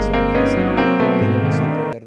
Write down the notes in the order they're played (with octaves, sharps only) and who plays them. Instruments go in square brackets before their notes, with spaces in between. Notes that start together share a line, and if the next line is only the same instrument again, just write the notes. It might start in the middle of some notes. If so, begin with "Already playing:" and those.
Already playing: [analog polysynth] G1 [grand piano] G#3 A#3
[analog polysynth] G1 [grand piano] A#3 C4
[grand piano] B3 C#4 [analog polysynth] D#4
[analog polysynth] F#3
[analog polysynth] F#3 [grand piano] A#3 C4
[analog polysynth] B2 [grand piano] A3 B3
[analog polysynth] G#2
D#3
D3